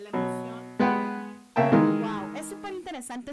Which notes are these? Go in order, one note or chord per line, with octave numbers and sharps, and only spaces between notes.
B2 F#3
G#3 B3 B4 F#5 G5
C#3 A#3 E5 G5 A5
D#3 E3 G#3 A#4